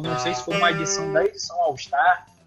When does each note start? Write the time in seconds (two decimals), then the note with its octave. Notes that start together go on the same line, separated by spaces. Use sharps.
0.04 B2
0.50 G3